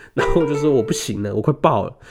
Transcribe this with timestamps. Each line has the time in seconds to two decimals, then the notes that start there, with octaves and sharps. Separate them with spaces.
0.19 G4 A#4 C5 B5
0.40 A#4
0.55 A4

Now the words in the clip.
然后我就说我不行了，我快爆了，